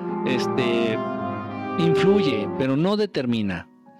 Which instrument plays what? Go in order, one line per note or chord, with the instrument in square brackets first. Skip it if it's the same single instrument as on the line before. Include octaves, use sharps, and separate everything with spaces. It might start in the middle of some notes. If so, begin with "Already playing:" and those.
Already playing: [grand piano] F3 G3
G#3
[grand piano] A#2 [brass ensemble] G4
[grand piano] G#3
[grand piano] C3 [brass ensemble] F4
[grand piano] C3
[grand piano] G3 [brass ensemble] F4
[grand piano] C4
[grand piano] G#2 [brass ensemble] F4
[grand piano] D#4
[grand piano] C4 [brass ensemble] G4
[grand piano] G#2
[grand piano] G3 [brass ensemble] G4
[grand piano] G2
C#4
C#4
F3